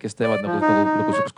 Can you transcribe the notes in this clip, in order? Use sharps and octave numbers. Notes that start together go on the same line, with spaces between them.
D5
F3
D#4
D#4
C#5